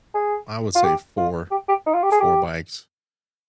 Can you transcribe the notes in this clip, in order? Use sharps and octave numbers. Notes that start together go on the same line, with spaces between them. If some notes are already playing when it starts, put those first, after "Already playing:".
G#4
F4
G4
F4
G4
G4
D#4
F4
G4
G#4
G4